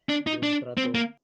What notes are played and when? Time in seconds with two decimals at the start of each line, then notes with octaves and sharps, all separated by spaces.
0.09 D4
0.27 D#4
0.43 D4
0.77 C4
0.95 A#3